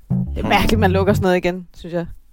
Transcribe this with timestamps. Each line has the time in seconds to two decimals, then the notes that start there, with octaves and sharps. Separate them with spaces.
0.10 C3 F#3
0.27 C#2
0.43 G#3 A3 C#4
0.61 A3 D4
0.74 F#1 F#2 E3 F3
1.07 F#1 G2 D3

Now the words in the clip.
Det er mærkeligt, man lukker sådan noget igen, synes jeg.